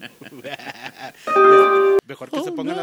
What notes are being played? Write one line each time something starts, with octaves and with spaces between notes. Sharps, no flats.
D#5
G4
F4
D5
G4